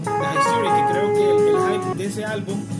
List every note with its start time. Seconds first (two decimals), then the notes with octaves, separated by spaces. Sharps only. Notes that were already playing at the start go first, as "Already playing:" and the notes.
0.06 G#4
0.20 C#5
0.35 C#5
0.46 A#4
0.66 G#4
1.54 F#4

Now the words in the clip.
de Hysteria, que creo que el, el hype de ese álbum